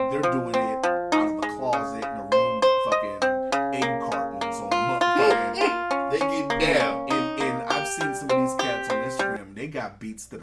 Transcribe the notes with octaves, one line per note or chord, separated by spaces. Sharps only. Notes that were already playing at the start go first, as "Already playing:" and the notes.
Already playing: C4
F3
C4
F3
D#4
G#3
C#3
C#3
C5
C5
D#5
C4
C#3
A#3
C#3
A#3
F4
F4
A#3
F4
C#4
C#4
A#3
C#4
D#4
A#3
G4
G3
C4
G4
C4
G3